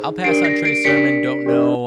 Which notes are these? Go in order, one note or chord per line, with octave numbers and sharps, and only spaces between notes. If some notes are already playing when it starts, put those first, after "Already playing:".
Already playing: D#4 G#4 C5
D4 G4 A#4 D5 C7 D7
A#6 C7
C7 D7
D4 G4 A#4 D5 B6 C#7
D4 G4 A#4 D5